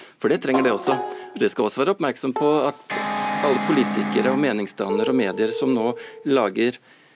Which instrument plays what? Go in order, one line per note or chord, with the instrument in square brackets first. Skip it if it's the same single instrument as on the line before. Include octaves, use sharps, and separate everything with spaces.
[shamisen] F3 F#3 F4
F#4 G#4
A4
[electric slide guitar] D3 G#3 C4 G#4 A4
[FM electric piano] A4 A#4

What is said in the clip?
For det trenger det også. De skal også være oppmerksom på at alle politikere og meningsdannere og medier som nå lager